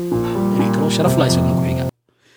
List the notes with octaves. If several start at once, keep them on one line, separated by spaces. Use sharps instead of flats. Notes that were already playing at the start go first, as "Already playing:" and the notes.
Already playing: F3
A#2
G3
A#2
A#2
C3
F2
F2